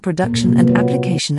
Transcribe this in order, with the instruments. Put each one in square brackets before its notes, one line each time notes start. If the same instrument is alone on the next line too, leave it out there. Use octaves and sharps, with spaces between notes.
[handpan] A#2
A#2
C3
B3
F#3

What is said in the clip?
production and application